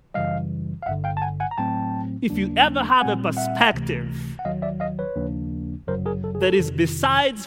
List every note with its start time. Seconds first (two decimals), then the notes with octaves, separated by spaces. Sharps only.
0.14 F#2 C#3 E3 G3 D#5 F5
0.83 F5
0.86 G1 G2 D3 E5 F#5
1.04 F5 G5
1.17 A5
1.22 F#5 G#5
1.40 F#5 G#5
1.51 A#5
1.58 A2 F#3 A3 C4 G5 A5
2.30 D#2 C#3 F#3 A#3 D4
3.01 A#2 G3 C4 F#5 G#5
3.37 E5 F#5
3.73 C#2 C3 E3 A3
4.39 F#5
4.44 D#2 D#3 F#3 D#5 F5
4.62 D5 E5
4.80 D#5 F5
4.99 B4 C#5
5.16 D#2 C#3 F3 A#3 D4
5.87 G1 F#2 C#3 F#3 A#4 C5
6.06 G#4 A#4
6.24 A4
6.35 G#4
6.41 A4
6.59 F2 C3 D#3